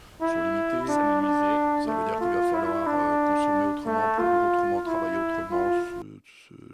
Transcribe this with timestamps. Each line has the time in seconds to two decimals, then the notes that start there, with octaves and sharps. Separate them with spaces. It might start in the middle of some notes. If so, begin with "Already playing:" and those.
0.21 E4
0.88 D4
1.21 D4
1.87 A3
2.21 F4
2.54 E4
2.86 D4
3.86 A3
4.19 F4
4.86 E4
5.51 F4